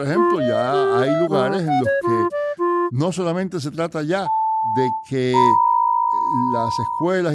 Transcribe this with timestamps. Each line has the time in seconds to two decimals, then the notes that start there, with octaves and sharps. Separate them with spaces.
0.14 F4
0.38 D#5
0.71 G4
1.06 E5
1.30 G3
1.68 F#5
1.85 C#5
2.03 F4
2.32 D5
2.58 F4
4.25 A5
5.34 A#5 B5